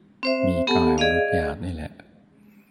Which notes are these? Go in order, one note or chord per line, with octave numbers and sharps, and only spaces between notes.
C4 C5 E5
B3 G4 A4 F#5 G#5 A5
G#4 D5 D#5 F5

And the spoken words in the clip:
มีกายมนุษย์หยาบนี่แหละ